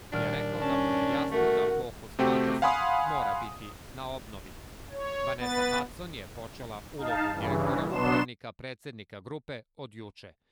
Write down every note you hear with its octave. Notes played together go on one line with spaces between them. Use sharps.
D#1 D4 F6 D7
C#4 A5
A3 F#4 A#4
C3 A3 C4 F#4 G4
F5 F#5 G#5 B5 C6 D#6
C#5
B3 B4 A6
D#4 F5 A5
G2 C#3 E3
B2 F#3 B3 D4 C6 E7